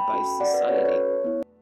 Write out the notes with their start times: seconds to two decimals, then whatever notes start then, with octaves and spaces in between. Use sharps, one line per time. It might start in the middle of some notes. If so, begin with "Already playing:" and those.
Already playing: G5 B5
0.13 C#4 F#4 A4
0.40 D5 F#5
0.54 B4 D5
0.68 C#4 F#4 A4 C#5
0.77 B4
0.85 C#5
1.24 B3 E4